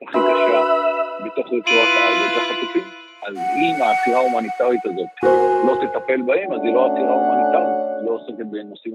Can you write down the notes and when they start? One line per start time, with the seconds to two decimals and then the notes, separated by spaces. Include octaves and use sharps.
0.14 D4 F#4 A#4 B4 E5 B5
1.67 E4 F4 B4 D7 D#7 F#7
3.37 F#5
5.23 F#4 A#4 C5 G#5
6.44 A3 C#4 D4 F#4 C#5 F#5